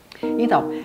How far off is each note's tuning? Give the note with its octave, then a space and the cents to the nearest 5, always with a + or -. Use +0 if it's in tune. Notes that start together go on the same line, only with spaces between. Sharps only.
B3 +0 D#4 +0 A#4 +0